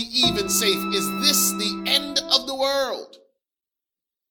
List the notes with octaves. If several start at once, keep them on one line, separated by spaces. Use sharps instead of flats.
A1 G3 E4 F4 E6